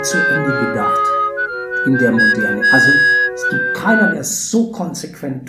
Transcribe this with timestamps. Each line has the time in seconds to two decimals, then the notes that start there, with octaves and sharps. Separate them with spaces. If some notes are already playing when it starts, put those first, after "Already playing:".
Already playing: F4 G#4 C#5
0.12 G6
0.46 F6
0.80 D#6
1.37 F#6
1.48 F#4 B4 F6
1.70 F#6
1.92 G6
2.15 G#6
2.38 G6
2.61 G#6
3.41 F#6
3.51 G6
3.84 F#6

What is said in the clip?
zu Ende gedacht in der Moderne. Also es gibt keiner, der es so konsequent